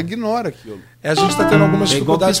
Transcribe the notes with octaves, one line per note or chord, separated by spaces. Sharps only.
G4
D4
E4
D#3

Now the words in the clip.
ignora aquilo. É, a gente está tendo algumas é dificuldades,